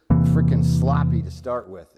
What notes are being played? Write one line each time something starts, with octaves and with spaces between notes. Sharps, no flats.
E2 C3 E3 A#3